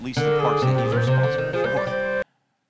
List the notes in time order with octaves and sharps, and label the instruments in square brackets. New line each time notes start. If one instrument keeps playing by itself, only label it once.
[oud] D3 [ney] A#4
[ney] G#4
[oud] C3 [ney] G4
[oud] A#2 [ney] G4
[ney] G#4
[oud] A#2 [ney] A#4 C5
[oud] C3 [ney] C5
[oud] D3
D#3
[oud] F3 [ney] G#4
[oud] G3 [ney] C5
[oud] G3 [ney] D5
[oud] G3 [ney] C5